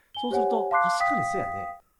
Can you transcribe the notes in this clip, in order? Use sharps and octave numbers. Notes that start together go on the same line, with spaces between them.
G#5 G7
G4 C5 C#5 F#5 G#5
F5 A5 C6 D6 F#6 C7
F5 G5 D#6 B6